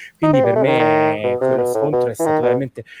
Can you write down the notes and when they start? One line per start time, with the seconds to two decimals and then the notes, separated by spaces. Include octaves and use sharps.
0.23 D#4
0.33 C4
0.44 G3
0.56 A3
0.63 C3
0.68 D#3
0.79 D#3
1.24 B2
1.41 C3
1.57 B2
1.74 A2
1.92 B2
2.19 E3
2.26 D#3
2.43 B2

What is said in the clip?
quindi per me quello scontro è stato veramente